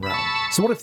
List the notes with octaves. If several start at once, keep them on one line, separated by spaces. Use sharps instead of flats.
A5 B5 C#6 E6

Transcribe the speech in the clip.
realm. So, what if